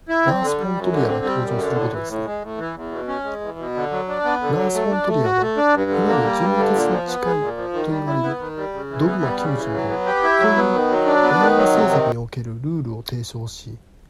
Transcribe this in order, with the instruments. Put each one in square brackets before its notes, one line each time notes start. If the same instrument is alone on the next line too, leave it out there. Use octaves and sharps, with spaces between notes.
[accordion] E4
C4
D3
G3
F#2
D3
C4
G3
F#2
D3
A2
E3
A2
G#3
A2
E3
E2
B2
C#4
G#3
E2
B2
D3
F#3
D4
B3
D3
F#3
A3
D4
A3
F#4
A3
D4
G2
D3
A#3
G3
G2
D3
A#2
F3
B3
G#3
A#2
F3
D#3
G3
E4
B3
D#3
G3
C#3
E3
B3
G3
C#3
E3
F#3
B3
G4
E4
F#3
B3
D#3
F#3
D4
B3
D#3
F#3
C3
D#3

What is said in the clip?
ラース・フォントリアが登場することですね。ラース・フォントリアはいわゆる純潔の誓いと言われる ドグマ95 という映画制作におけるルールを提唱し